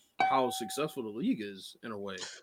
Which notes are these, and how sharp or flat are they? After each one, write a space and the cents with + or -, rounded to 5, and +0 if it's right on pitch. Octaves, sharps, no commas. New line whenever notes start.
G5 -45